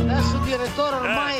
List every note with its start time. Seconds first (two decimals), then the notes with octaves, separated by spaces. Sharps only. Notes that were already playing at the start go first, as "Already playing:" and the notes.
Already playing: E2 A#2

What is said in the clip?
Adesso direttore ormai Eh.